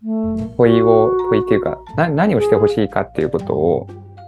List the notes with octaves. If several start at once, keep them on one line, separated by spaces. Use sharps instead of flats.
A3
F#4
G#4